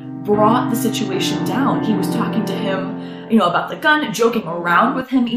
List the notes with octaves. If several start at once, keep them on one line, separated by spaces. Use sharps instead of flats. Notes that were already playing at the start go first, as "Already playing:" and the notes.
Already playing: C3 D#3
C3 D#3
D3 F3
C3 D#3
D3 F3
D3 F3
D#3 G3
A#3 D4
A#3 D4
A3 C4
G3 A#3
F3 A3
D#4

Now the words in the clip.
brought the situation down. He was talking to him, you know, about the gun, joking around with him mm-hmm.